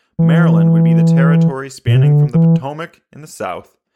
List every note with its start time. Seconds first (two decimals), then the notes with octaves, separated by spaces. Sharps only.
0.19 E3
1.87 A#2
1.95 C3
2.03 D3
2.34 E3